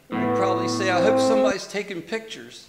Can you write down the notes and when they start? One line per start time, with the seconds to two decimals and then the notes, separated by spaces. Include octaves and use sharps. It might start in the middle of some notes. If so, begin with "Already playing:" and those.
0.11 A2 B3
0.92 C4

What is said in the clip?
We'd probably say, I hope somebody's taking pictures.